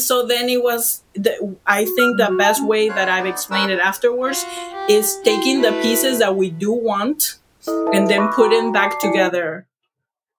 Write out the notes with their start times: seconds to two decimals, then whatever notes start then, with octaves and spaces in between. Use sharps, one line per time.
1.82 F#4
1.99 F6
2.11 G3
2.27 F#4
2.43 A5
2.58 C#4
2.89 C4 C#5 F5 F#6
3.18 B3 D#4 D5
3.51 C#4 A#4 B4 E6
4.23 F4 F#4
4.72 G4
5.24 E4 F#4 G5 C6
5.56 A3 B4
7.67 E4 A4 D#5 D#6
7.86 D#4 B4 E5 A5
8.18 B5 C#6 D6 E6 F#6 A#6
8.39 F#4 G5 A#5
8.77 D5 A5 D6 C7
9.03 E4 D5 G#5 C#7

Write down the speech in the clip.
so then it was, the, I think the best way that I've explained it afterwards is taking the pieces that we do want and then putting back together